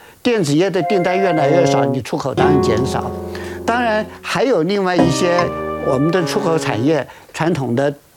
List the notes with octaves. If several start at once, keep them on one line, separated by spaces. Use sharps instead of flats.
C5 F5
C#3
F2 F#3 G#3 F#4
C2 D#4 G4 D5
D#2 C6
C#3